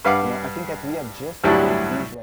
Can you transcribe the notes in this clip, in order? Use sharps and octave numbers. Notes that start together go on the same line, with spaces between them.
G2 B4 F5 F#5 D6
D2 G2 F#3 G3 D4 E4